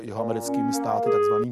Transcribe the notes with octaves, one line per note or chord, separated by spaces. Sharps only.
A#2
C#4
A#3
G#4